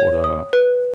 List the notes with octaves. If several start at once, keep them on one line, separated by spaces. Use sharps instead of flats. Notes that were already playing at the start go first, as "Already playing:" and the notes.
Already playing: C#5
D#6
B4